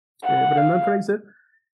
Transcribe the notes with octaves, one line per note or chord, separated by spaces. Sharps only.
F#5
F5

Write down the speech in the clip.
eh, Brendan Fraser,